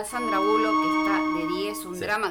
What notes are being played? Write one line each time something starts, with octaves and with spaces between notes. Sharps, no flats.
D#4 C#6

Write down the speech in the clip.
de Sandra Bullock, que está de 10, un drama